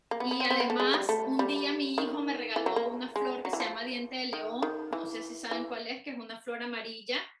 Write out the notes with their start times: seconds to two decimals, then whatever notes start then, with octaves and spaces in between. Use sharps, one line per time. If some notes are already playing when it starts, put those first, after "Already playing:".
0.11 A#3
0.20 B3
0.31 B3
0.40 C4
0.51 C4
0.60 B3
0.70 A3
0.80 G#3
0.94 G3
1.09 A3
1.39 G3
1.98 D#3
2.56 E3
2.66 F#3
2.76 A#3
3.16 G#3
3.45 F#3
3.53 E3
3.60 F3
4.33 D#3
4.62 D#3
4.93 E3
5.51 E3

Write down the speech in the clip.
Y además, un día mi hijo me regaló una flor que se llama diente de león, no sé si saben cuál es, que es una flor amarilla.